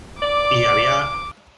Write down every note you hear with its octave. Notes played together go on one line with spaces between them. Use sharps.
D5 D6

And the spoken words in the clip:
Y había